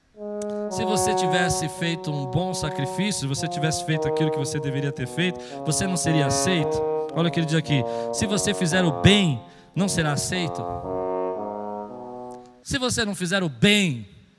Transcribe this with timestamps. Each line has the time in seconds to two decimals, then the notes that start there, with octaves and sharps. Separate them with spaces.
0.17 G#3
0.70 F#3
1.77 F#3
3.38 F3
3.91 D#3
4.44 D#3
4.97 B2
5.50 C#3
6.04 C#3
6.57 D#3
7.10 C#3
7.64 A#2
8.17 F#2
8.70 F2
9.77 F#2
10.30 F2
10.83 F#2
11.37 G#2
11.91 B2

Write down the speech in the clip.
se você tivesse feito um bom sacrifício, se você tivesse feito aquilo que você deveria ter feito, você não seria aceito. Olha o que ele diz aqui: se você fizer o bem, não será aceito. Se você não fizer o bem,